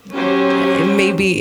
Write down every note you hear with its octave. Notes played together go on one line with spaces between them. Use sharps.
F#3 C#4 G4 C5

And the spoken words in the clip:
maybe